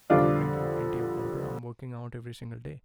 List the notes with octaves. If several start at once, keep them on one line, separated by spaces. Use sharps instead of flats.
F2 D3 G3 D4 F4